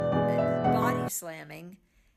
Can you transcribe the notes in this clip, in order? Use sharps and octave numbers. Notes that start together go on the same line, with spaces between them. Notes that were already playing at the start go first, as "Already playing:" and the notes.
Already playing: E2 B2 G#3 D5
E2 B2 G#3 D5
E5
E2 B2 G#3 F#5
C#6